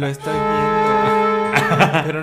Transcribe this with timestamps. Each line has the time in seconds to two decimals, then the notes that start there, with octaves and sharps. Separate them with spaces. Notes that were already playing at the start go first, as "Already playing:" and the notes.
0.24 G#3 A4